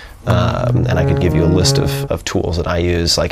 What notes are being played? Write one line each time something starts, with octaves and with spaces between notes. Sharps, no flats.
A#2
B2
C#3
D#3
C#3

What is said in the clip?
Um, and I could give you a list of, of tools that I use, like